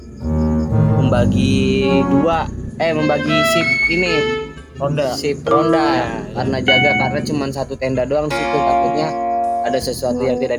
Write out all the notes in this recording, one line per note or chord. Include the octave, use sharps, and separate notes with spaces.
D#2
A2 D#3
G1
G2
F#3 C#4
C5
E5
C#7
A4
E4 A#4 D6
F#5
A#3 C#4 F4
B3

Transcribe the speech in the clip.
membagi dua eh membagi sip ini. Ronda. sip ronda. Ya, ya. karena jaga karena cuma satu tenda doang situ takutnya ada sesuatu yang tidak